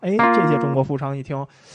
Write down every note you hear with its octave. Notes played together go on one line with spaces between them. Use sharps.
A#3 F4